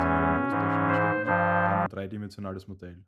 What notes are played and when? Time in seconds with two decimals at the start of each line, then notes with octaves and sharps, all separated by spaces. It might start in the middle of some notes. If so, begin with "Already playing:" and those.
Already playing: E2 E3 C#4
0.51 G#2 E3
0.89 C5
1.26 G2 F3 C5